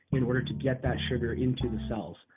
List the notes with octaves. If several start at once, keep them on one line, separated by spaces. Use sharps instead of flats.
E2 D3 F#3 A3
E2 D3 F#3 A3
C2 C3 E3 A3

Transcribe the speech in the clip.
in order to get that sugar into the cells